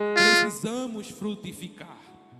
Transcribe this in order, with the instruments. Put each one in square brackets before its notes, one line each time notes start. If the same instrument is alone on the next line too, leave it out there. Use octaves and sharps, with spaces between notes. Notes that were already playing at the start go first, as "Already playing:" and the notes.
Already playing: [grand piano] G#3
[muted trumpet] F4